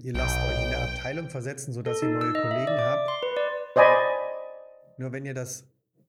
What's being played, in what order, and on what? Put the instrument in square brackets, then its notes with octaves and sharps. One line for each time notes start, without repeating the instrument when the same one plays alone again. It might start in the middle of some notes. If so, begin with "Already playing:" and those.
[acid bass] B1 [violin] G5
[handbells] A4
D#4
E6
D#5
E5
D5
D6
C6
B4
D5
[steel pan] C5 D5 D#5 G#5 B5